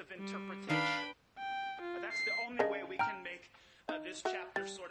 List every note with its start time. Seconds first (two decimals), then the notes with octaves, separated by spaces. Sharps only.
0.17 G3
0.70 D#3 D4 D#4 B4 F5 G5 B5
1.39 G5
1.82 F4
2.12 C7
2.59 C#3 D4 A#4 D#5
2.99 G5 A#5 F6
3.89 D#4
4.25 F#4 D#5 E5
4.56 G3 A6